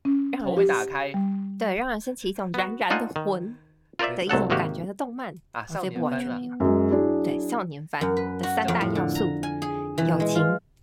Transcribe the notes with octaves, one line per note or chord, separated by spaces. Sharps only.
C#4
G4
G3
B3 F#4
D4 D#4 F4 C5 F#5 G#5
D#3
F4 A#4 C5 D5 E5
C2 F#3 A4 F#5
G#1 C3 D#3 A#3 F#4 G4
B3
F#2 G#3
F#3 D4 E4 G#4
F#2
B4
F#4
F2
A2
D3
A#5
G#5
G#4
E3
G#3
F4